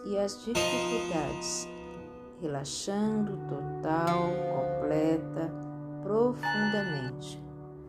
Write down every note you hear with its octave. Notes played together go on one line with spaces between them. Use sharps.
F3 D#4 C5
F3
D4 G#5 A#5 F#6 A6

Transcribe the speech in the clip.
e as dificuldades, relaxando total, completa, profundamente.